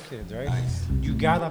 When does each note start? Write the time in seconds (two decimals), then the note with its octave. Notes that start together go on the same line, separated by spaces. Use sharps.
0.21 F3
0.48 B2
0.67 F2
0.89 C2
1.06 A2